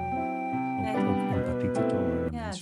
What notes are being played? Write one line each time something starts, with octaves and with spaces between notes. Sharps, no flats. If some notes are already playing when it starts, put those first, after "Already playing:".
Already playing: F#3 G5
C4 E4
C3
G3 B3 D4
B2 B4
C5
B4
A3 C4 E4